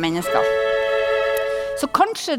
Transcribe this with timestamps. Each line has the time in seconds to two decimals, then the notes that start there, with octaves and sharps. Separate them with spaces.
0.24 A4 C#5 E5